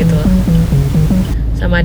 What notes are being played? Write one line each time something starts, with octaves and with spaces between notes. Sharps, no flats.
E3
F#3
E3
C#3
D#3
F#3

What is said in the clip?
gitu. Sama